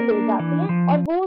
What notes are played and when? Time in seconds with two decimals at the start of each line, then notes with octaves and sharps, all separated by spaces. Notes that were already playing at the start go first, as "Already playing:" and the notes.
Already playing: A#3 A#4
0.11 D4
0.39 E3
0.69 F3